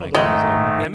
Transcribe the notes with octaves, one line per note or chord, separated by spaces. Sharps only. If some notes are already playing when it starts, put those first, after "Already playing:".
G#2 D#3 G#3 A3